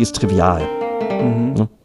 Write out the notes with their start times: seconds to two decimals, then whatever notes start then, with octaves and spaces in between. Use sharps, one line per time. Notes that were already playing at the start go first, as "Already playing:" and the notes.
Already playing: D4
0.19 A4
0.60 C4 A#4
0.81 A#3
1.01 A3
1.10 G3
1.19 A3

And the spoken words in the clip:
ist trivial. Mhm. Ja?